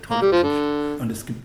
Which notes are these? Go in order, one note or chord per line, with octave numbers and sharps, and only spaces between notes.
A#3
G3
F3
D3